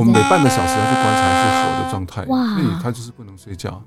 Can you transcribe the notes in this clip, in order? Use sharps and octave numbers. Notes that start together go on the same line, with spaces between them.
C#4
C4